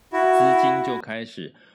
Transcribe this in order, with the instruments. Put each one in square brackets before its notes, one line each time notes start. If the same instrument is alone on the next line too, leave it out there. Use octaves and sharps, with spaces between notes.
[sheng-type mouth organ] E4 F#4